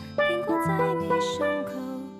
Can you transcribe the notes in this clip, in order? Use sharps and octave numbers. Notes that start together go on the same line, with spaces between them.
D5
E4
B4
B4
D5